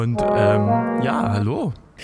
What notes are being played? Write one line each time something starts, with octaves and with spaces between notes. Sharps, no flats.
B2 F#3 G#3
B2 F#3 A#3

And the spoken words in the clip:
Und ähm, ja, hallo.